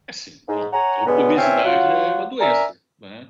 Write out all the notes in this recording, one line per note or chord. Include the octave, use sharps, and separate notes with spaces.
G#2
C#5 F#5 G#5 A#5
B2 D3 F#3 G#3 B3
E2 C4 C#5 E5 F5 G#5
F#3 F4 F#5
D4 A#4 D5 E5 G#5 A#5